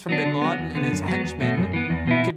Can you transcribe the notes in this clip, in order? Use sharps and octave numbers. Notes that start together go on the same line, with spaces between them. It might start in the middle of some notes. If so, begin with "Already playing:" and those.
F#3 B3 D4
D3
F#3 B3
E2
D3 B3
F#2
F#3 B3
E2
B2 F#3 A3
F#2
E3 B3
E2
B2 B3 E4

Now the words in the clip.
from bin Laden and his henchmen could